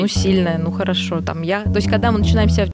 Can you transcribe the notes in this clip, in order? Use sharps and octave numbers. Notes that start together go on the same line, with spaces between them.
F#2
F#2
G2
F#2
E2
E2